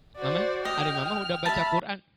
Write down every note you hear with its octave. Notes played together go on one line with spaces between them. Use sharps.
F#4 C5 D5
D#5 G5 F6
E5 A5 B5